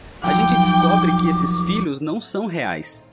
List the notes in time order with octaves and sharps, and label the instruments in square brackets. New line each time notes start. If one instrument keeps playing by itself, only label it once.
[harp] D#2 F3 F#3 [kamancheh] G5 [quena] D6